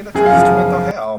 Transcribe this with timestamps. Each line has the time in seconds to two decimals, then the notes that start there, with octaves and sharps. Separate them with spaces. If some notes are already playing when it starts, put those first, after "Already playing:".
0.14 F#2 G#4
0.26 F5
0.33 C#3 F3